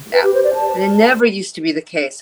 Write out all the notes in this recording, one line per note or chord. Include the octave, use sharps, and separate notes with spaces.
B4
G4
C5
D5
A5